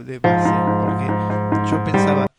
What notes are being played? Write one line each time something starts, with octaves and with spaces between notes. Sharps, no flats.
G#2 F3
G#2
G#2
G#2
G#2
G#2
G#2
G#2
G#2 G3